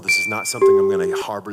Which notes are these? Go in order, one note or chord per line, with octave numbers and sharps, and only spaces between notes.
D7
G4